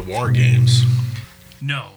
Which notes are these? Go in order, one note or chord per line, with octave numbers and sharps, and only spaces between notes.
G#2 B2